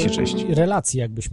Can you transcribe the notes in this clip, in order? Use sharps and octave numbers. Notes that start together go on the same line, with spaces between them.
A3
B2
A3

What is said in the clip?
się, e, cześć. Relacje jakbyś